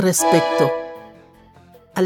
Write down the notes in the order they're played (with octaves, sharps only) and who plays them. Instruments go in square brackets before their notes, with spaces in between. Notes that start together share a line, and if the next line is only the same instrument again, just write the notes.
[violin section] E4 B4 D5 G#5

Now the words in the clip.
respecto. Al